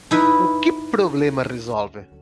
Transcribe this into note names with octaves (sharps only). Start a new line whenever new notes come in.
D#4 E4 B4